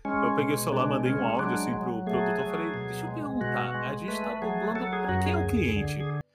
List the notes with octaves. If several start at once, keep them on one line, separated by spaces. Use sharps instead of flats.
G#3 C#4
B2
G#3 D4
G#3 C#4
F#3 D4
F#3
A3 G#4
F#3
B2
G#3
B2 F#4
G#3
A3 B4
F#3 G#4
F#3 A4
G#4
F#2 F#4
G#4
D2
D3
G#4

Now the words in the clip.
eu peguei o celular, mandei um áudio assim pro produtor, falei, deixa eu perguntar, a gente tá dublando pra quem é o cliente?